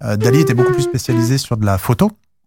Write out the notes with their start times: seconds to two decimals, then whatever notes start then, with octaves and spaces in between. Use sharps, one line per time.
0.21 A4
0.25 G4
0.57 F#4
0.73 F4
1.08 E4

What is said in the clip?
Euh, Dali était beaucoup plus spécialisé sur de la photo.